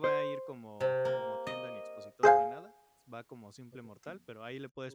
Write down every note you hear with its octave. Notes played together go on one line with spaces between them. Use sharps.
C5
C3
A#3
D#5
G#4 C5 F5 G#5